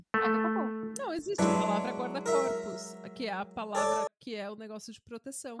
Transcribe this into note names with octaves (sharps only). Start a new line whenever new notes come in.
A3
F#3 G#3 D4 E4 B4
A#4 E5
A4 C#5 D5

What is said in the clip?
Ah, então tá bom. Não, existe a palavra guarda-corpos, que é a palavra que é o negócio de proteção.